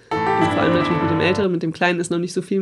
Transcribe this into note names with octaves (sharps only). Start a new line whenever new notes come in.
A2 E3 A4
G4
G2 E3 E4
D4
C4
E2 D3 D4
E4
A4
G2 D3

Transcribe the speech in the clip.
Also vor allem natürlich mit dem Älteren, mit dem Kleinen ist noch nicht so viel